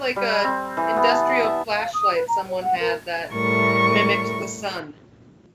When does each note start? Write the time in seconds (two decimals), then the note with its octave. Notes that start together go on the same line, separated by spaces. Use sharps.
0.16 G3
0.44 C4
0.77 E3
0.96 B3
1.12 A5
1.44 E5
1.75 F5
1.93 D#6
2.15 B4
2.29 A#5
2.48 C#5
2.63 F#5
2.78 A#4
3.31 A2 G3 A3 A#4 C#6